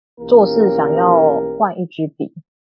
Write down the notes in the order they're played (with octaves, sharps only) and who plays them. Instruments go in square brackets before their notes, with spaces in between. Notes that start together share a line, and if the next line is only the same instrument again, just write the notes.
[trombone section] B1 E3 A#3 C#4 G4 A#4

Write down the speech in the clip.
做事想要换一支笔，